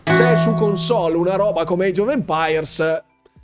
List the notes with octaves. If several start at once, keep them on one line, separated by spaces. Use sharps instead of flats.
E3 F#4